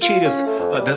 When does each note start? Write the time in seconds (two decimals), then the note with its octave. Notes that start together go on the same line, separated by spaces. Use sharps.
0.02 F4
0.25 C#4
0.46 A3
0.59 F2
0.79 G3